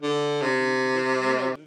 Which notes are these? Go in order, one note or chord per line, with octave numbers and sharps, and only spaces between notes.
D3
C3